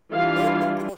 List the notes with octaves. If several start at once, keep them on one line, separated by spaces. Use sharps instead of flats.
E3 G3 D4 F4 F5